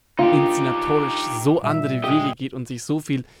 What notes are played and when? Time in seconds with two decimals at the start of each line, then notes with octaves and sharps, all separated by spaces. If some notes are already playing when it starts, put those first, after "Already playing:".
0.19 D3 A#3 D#4 F4 G4
1.63 A#2 G3 E5
2.04 G#3 G4 D#5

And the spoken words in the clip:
inszenatorisch so andere Wege geht und sich so viel